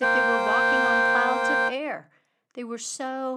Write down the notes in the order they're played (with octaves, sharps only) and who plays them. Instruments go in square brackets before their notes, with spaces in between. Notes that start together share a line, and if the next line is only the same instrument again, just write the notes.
[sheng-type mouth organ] A#3 C5 G5